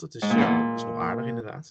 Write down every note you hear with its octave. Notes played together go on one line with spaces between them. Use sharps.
G#2
A#2
E2
A#2